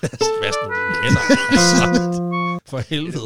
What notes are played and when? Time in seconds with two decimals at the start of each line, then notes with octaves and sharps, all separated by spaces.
0.21 A4 A5
0.52 D5
0.71 B4
1.56 F3
2.32 C#6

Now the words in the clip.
Vask nu dine hænder. altså. For Det er helvede.